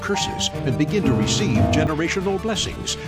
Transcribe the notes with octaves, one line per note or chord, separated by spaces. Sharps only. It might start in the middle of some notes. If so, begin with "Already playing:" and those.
G5 A#5
D#3
C#2 A2 C3 A4 D#7
G#1 E2